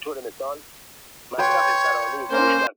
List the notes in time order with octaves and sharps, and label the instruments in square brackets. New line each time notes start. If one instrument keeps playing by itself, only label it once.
[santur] B4 G5 C6 [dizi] C#5
[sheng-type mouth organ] A#3 C#4 A#4 [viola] C5